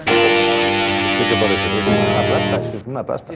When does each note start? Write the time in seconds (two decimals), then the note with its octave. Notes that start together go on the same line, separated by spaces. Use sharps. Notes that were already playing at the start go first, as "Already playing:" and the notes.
0.08 G2 D4 F4 A#4 G5
1.87 D#2 A#2 G#3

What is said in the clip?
en el Mediterráneo dormir este año. ¿Qué te parece, Presi? Una plasta, es una plasta.